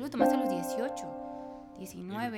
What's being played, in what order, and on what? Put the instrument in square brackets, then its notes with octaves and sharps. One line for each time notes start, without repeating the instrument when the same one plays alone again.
[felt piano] C4 D4 C5 F5 G5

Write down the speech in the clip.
lo tomaste a los 18, 19.